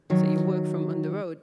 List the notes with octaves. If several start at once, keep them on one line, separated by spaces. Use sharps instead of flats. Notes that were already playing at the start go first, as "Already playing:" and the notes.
D#3 F#3